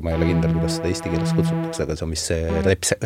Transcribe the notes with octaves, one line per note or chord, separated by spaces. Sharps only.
E3
G3